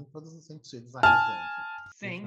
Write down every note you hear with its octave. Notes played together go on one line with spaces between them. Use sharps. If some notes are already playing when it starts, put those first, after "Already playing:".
G#5 A5 F6